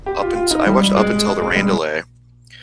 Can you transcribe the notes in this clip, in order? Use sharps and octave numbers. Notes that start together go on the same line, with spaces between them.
G4
F4
F4
D#4
G3
G#3
G#3
G#3
G3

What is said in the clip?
up until I watched up until the rain delay